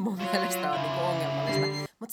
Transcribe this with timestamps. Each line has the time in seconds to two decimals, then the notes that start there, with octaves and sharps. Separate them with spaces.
0.20 F#3 F4 C#5
0.73 C#3 E4
1.46 D3 G3 C7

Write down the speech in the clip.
mun mielestä on niin kuin ongelmallista. Mutta